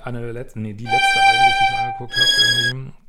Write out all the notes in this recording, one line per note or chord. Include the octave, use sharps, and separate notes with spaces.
G5
G#6